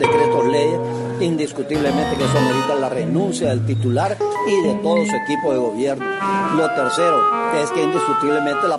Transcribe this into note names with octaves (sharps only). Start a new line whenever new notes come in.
B2 A#4
D2 C#3 G4
F3 A#3 B3
D#2 A#6
C3 G#3 A3 D4 D#4
A3 C4 B4 A5 A#5
A#5 D#6 F#6
E3
B3
A2
G#4
B5
G#3
C7
A5
D#4
G4
G3
E4
F5
A4
G#4
A#3
F#4
A4
F5
G#4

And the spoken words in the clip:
decretos leyes, indiscutiblemente que eso amerita la renuncia del titular y de todo su equipo de gobierno. Lo tercero es que indiscutiblemente la